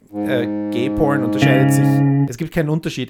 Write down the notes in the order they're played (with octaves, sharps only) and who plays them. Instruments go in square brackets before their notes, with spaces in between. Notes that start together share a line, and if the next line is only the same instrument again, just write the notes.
[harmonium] G#2
[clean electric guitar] C#3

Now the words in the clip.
äh, Gay-Porn unterscheidet sich. Es gibt keinen Unterschied.